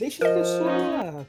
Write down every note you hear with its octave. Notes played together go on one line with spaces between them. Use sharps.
F3 A#4 D#5
C#4 D#4